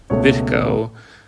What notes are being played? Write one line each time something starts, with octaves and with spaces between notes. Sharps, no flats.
C#2 B2 A3 C#5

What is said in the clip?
virka og,